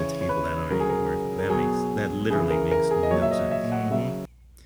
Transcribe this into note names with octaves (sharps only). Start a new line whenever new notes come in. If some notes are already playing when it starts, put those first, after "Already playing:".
Already playing: C#3 E3 C#5
C#5
B4
C#3 F#3 A#4
G#4
A#4
A#4
B2 F#3 G#4
C#3 E3 G#4
A#4
A#4
G#4
D#5
A#2 F#3 C#5
E5
D#5
E5
F#5
C#3 F#3 E5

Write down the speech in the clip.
it to people that aren't even working. That makes that literally makes no sense. Mm-hmm.